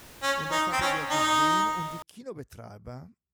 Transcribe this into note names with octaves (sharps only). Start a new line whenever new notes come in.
C#4
D#4
C4
C#4
D#4